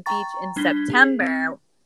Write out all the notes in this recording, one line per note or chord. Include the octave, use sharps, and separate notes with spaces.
G5 A#5 C#6 A6
G3 D4 G#6 B6 G7
G4 G#4
C4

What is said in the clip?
beach in September.